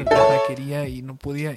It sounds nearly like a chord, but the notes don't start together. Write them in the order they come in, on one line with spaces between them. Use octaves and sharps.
E5 A4 C#5 A5